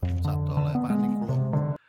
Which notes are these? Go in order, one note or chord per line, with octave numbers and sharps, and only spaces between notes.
F2
D3
D3
B3
G#3
C3
D3